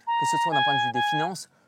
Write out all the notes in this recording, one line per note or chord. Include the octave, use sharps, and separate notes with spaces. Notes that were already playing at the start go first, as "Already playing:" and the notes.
A#5
G#5
G#5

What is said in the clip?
que ce soit d'un point de vue des finances,